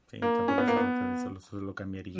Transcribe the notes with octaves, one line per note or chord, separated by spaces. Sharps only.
A#3
C#4
B3
A#3
B3